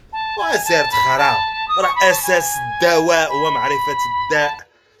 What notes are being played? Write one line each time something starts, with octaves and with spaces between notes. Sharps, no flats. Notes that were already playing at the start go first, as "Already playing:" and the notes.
A5
G#5
A5
B5
A5
D#6
C#6
B5
A5
G#5
B5
A5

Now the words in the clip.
وسير تخرق راه أساس الدواء هو معرفه الداء